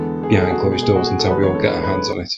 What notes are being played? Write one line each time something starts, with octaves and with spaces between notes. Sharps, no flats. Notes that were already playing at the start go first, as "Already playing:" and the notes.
Already playing: E2 D3 G#3 B3 A4
G#4
A4
G#4
F#4
B2 G#3 B3 G#4
G#4
G#4
F#4
G#4
A4
E2 D3 G#3 B3 B4
C#5
A4
B4
B4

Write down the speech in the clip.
behind closed doors until we all get our hands on it.